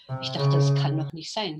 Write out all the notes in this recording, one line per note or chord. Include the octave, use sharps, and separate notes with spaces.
C3
C#3